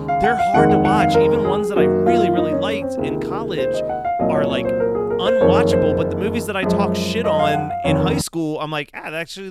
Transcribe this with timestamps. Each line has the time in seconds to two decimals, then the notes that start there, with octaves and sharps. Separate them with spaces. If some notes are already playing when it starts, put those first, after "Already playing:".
Already playing: D#2 C#3 G#3
0.08 F5
0.24 F#5
0.39 F5
0.54 F1 D#2 D#3 G#3 F#5
0.69 F#5
0.85 F#5
0.99 F5
1.14 A#4
1.45 G#4
1.76 F#2 D#3 A#3 F#4
2.06 F4
2.37 D#4
2.52 C#4
2.67 C#4
2.82 C4
2.97 C#2 C3 D#3 A#3
3.58 C5
3.74 D#5
3.89 F#5
4.05 F5
4.19 C2 A#2 F#3 A#3 D#5
4.35 C#5
4.49 C#5
4.65 C5
4.80 A#4
4.95 G#4
5.10 A#4
5.26 C5
5.41 F#1 F2 D#3 A#3 C#5
5.71 C5
6.62 F#2 F3 G#3
7.24 D#5
7.39 F5
7.54 F#5
7.70 F5
7.84 F1 D#2 D#3 C#5
7.99 A#4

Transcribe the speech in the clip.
they're hard to watch. Even ones that I really, really liked in college are like unwatchable. But the movies that I talk shit on in high school, I'm like, ah, actually,